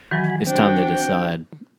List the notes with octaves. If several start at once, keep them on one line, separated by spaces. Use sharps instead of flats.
D#3 E3 F#3 F#4 G#5 B5
C4 D4 F#4 G5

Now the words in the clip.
it's time to decide,